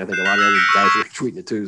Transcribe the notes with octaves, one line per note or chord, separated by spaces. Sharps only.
F#6 G6 C7 E7
F6 F#6 A#6 B6 F7
E6 F#6 G#6 C7 E7
F6 G6 A#6 B6 C#7 D7
C#6 E6
C#6 F6 G#6 B6